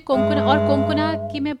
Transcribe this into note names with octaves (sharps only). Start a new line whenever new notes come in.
G2 G#3 E5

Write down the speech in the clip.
कोंकुना और कोंकुना की मैं